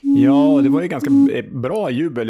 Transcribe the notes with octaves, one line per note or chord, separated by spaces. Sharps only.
C#4
D4
C#4